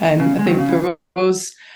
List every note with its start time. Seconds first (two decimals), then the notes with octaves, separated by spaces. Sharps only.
0.20 C#3
0.39 G#3
0.46 D#3 F#3
0.58 C#3
0.69 E3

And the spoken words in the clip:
And I think for us,